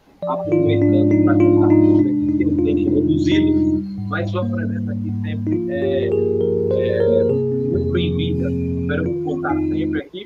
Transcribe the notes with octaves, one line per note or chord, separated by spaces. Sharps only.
F3 D5
G#2
F4
G#2
D4
G#3
F3 D#4
G#2
F4
G#2
D#4
G#3
C3 D4
F2
D#4
F2
F4
G3
C3 D#4
F2
F2 D#4
G3
G3
G#2
G#2
A#3
G3
G#2
G#2
A#3
D#4
F3 F4
G2
G4
G2
A#4
G#4
A#3
F3 A#4
G2
C5
G2
A#4
A#3
C3 G#4
C4
F2
F3
C3
C4
F2
F3
D#3 F4
C4
F2 D#4
G#3